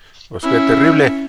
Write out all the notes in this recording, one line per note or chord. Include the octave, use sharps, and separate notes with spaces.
C#4 E4